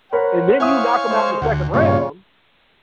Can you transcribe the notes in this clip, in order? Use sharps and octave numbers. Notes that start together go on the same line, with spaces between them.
A#4 C5 C#5 F#5 B5
E4 C#5 E5 F5 G#5 D#6
G#3 C5 C6
D2 F#5
G2 A#2 C#3 F3 F4 C#5